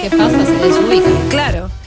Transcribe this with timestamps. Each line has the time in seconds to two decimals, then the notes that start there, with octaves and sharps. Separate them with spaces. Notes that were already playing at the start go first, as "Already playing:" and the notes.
0.12 E4
0.19 C#2 D#4
0.23 B2
0.34 C#4
0.48 E4
0.62 F#4
0.70 D#4
0.76 E4
0.91 F#4
1.04 E2 B2 E4